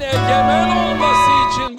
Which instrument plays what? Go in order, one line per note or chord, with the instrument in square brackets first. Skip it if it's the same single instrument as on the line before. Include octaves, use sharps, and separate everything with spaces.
[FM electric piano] G#2 [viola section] A3 C#5 D5 [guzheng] E4 F#4
[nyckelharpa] B5 D#6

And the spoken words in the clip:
egemen olması için